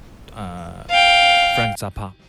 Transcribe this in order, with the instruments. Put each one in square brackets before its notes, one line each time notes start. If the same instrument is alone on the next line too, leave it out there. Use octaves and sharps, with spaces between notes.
[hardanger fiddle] F5 G5